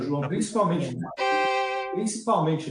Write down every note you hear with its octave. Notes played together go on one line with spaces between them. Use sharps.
G4 C5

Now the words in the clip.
João, tá principalmente, principalmente